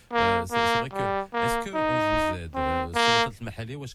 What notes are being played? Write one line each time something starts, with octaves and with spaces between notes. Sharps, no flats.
A#3
A#3
G3
A#3
D#4
C4
A#3